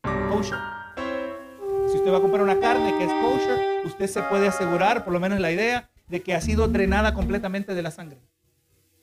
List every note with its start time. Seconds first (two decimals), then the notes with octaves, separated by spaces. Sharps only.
0.04 B1 G2 G3 D6 A#6
0.52 A#5 F6 G6
0.97 C4 E4 C5 C#5
1.61 G4
2.62 D#4 G4
3.08 G4
4.16 C#4 D#5 F5
6.42 D#2
6.64 A#3
6.87 C#2
7.22 A#3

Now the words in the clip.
kosher. Si usted va a comprar una carne que es kosher, usted se puede asegurar, por lo menos la idea, de que ha sido drenada completamente de la sangre.